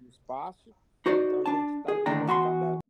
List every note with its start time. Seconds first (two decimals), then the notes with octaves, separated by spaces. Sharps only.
1.06 D#4 F#4 C5 D5
1.46 D4 A5
1.88 G#4
2.06 D#2 A2 D3 D4 G5 A#5
2.27 E2 F#4 B5 C6